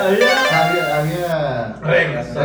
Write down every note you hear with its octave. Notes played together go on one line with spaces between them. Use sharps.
D5
F#5
C5
D5
F5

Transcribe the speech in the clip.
Sea, había, había- Reglas, o sea.